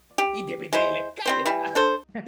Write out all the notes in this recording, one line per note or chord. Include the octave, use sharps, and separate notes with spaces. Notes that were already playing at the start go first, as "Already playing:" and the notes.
G4
G#3 E4 C5
G3 C4 C5
E3 G3 E4
D4 A4 C5